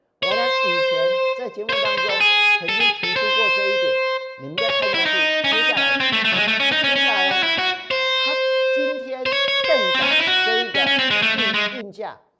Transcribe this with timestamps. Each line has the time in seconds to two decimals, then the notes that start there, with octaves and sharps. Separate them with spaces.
0.23 C#5
0.32 C5
1.69 C5
1.73 C#5
1.85 C5
1.98 C5
2.09 A4
2.21 G#4
2.69 A4
2.80 G#4
3.04 A4
3.16 C5
4.58 C#5
4.70 C#5
4.82 C5
4.94 E4
5.05 D#4
5.44 C#4
5.53 D#4
5.77 C#4
6.00 C4
6.13 A3
6.25 A3
6.32 F#3
6.36 G#3
6.48 A3
6.60 C#4
6.72 D#4
6.84 C#4
6.96 C#4
7.31 F#4
7.43 E4
7.58 F#4
7.91 C5
9.26 C5
9.33 C#5
9.48 C#5
9.64 C5
9.95 C4
10.02 C#4
10.11 D#4
10.19 E4
10.27 F#4
10.75 C#4
10.87 C#4
10.99 C4
11.11 G#3
11.22 A3
11.38 A3
11.54 G#3